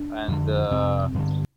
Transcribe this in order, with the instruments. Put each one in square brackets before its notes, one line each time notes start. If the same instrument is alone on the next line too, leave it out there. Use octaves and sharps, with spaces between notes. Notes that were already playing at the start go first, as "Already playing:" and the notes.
Already playing: [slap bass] D4
F2 D3
F2 C3 C4
G2 D3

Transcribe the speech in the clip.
and uh,